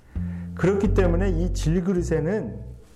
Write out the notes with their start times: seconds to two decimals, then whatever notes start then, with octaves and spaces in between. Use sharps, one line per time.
0.15 F2
0.86 F#1
1.97 B1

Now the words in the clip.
그렇기 때문에 이 질그릇에는